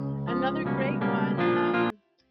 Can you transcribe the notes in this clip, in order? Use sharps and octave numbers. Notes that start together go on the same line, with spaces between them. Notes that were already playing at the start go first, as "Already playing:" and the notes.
Already playing: C#2 C#3
C#2 C#3 F3
C#2 B2 G3 A#3 C#4
C#2 B2 G3 A#3 C#4
A#2 F3 A#3 D4 F4
A#2 F3 A#3 D4 F4